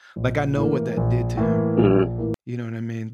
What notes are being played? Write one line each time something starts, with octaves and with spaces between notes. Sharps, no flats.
A#1
A2 E3 A#3
A#1
A2 E3 A#3
A#1
A2 E3 A#3